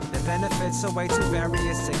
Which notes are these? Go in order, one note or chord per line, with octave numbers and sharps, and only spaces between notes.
A5
A#4
C6 A6 F7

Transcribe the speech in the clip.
The benefits are way too various to